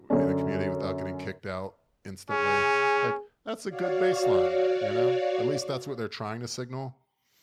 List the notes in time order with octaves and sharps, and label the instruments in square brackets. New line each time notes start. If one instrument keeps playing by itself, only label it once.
[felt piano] F#2 D3 C#4
[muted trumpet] C#4 [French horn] G#4
[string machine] F#4 C#5 D5 F5